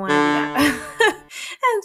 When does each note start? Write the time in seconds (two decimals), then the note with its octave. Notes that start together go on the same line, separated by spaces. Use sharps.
0.08 D3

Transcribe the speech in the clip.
want to do that. and